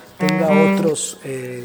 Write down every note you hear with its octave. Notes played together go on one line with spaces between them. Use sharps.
F#3
G3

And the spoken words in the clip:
tenga otros